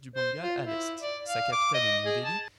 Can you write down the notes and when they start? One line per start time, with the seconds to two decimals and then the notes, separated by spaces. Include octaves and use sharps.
0.16 C5
0.41 F4
0.62 E4
1.01 D5
1.27 F5
1.52 D6
1.74 D#5
2.06 G#4
2.24 A5